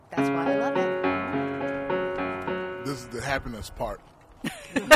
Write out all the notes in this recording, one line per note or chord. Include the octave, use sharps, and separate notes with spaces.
C#3
C#4
F#3
F#2
C#3
C#4
F#3
F#2
F#3